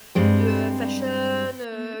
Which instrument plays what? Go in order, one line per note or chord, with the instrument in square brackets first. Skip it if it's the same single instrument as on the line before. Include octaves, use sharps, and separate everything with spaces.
[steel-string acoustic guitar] G2 G3 G#3 C4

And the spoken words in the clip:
de fashion, hmm.